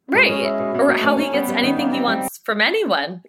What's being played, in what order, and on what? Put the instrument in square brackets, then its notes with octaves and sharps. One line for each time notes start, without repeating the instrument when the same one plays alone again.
[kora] B2 [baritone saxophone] G#3
[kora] C#4
E4
B2
[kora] B2 [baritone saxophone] B3
[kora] B2 [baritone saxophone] A#3
[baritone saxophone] A3 [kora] C#4
[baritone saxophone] A#3 [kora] C#4
[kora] G3 [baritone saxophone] B3
[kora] G3
D#3
A#3
[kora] G3 [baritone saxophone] C4
[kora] G3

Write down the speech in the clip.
right. Or how he gets anything he wants from anyone.